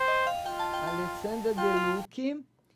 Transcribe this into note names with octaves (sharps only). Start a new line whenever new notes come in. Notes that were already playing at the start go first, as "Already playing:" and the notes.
Already playing: C5 G5
D#5
F5
F4 G5
A5
G5
A5
F4 G5
F5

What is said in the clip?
Alessandra Deluque,